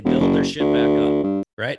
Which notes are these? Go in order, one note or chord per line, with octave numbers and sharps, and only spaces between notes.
E1
F#1
D2
G2